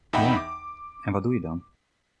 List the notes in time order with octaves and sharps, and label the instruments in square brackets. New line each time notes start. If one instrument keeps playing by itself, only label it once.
[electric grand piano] E2 D#4 E5 F#5 G5 B5
D6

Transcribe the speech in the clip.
Ja. En wat doe je dan?